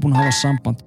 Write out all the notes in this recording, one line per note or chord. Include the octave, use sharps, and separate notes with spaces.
A5 G#6 A#6 B6